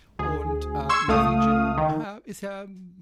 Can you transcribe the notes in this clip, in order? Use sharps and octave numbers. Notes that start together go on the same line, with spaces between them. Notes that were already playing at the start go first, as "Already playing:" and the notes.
D2 G#4
C6 C#6 E6 G#6
C#2 A3 F5 D#6
D#3